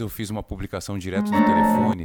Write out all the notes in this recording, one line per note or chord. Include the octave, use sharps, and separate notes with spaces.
G#3
F2 A3 A#3 D4 C#5 A#5
A5
B2